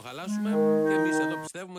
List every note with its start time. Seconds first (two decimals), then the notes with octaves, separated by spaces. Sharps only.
0.24 G#3
0.52 D#3
0.81 D#4
1.10 D#3